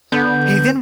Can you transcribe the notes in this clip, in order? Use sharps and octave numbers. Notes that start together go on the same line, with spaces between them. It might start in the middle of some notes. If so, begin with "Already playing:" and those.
D3 B3 G6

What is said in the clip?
he then